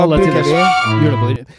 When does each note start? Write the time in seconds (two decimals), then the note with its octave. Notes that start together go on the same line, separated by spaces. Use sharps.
0.13 F4 C5
0.54 F#5 C#6 D6 F6
0.86 A2 E4